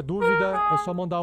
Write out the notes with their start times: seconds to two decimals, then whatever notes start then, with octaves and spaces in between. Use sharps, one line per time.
0.21 A#4
0.53 G#4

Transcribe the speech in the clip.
dúvida é só mandar